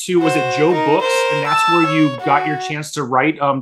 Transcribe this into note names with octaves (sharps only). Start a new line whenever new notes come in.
F#4 C5
D#4 A#4
A#4 C5
A5 E6
C#5
F#4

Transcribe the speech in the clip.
to was it Joe Books, and that's where you got your chance to write um,